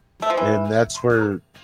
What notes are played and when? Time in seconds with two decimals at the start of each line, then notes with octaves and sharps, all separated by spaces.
0.22 A3
0.30 F3
0.37 E3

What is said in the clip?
And that's where